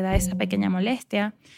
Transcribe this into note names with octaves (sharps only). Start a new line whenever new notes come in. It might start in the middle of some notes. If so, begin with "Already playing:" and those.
F3 F#3